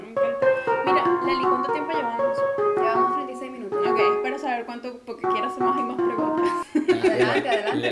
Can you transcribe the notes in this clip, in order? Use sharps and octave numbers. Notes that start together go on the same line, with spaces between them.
C#5
C5
A#4
F#4
F4
F4
F#4
A#4
A#4
C#5
C#5
G#4
F#4
F#4
G#4
F#4
G#4
F#4
F#4
F4
D#4
F4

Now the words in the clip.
me encanta. Mira, Lali, ¿cuánto tiempo llevamos? Llevamos 36 minutos. Ok, es para saber cuánto, porque quiero hacer más y más preguntas. Adelante, adelante.